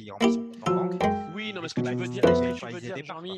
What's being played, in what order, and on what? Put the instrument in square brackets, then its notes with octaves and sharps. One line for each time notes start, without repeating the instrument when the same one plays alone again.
[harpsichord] A#3 E4 G4
[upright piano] F3 F#3 E6 [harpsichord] F4
[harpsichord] F#2 G#3 [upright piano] G5
[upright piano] B2
[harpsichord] F2 F3 [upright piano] B3 B4 E5